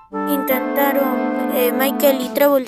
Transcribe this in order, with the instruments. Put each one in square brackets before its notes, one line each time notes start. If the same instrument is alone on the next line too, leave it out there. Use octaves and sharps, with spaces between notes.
[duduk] G3 [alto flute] D4 [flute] A4
[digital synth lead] A3 [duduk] B3 [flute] C5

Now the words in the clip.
intentaron, eh, Michael y Trevor